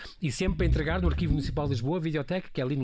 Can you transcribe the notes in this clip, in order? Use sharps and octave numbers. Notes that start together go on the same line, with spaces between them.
D#3
B1
G3
D#2
D2
G#2
C#4
D#1
G#2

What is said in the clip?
E sempre para entregar no Arquivo Municipal de Lisboa, a videoteca, que é ali no